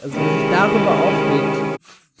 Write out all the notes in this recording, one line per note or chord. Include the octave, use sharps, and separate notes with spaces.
C3 D#3 G#3 C#4 E4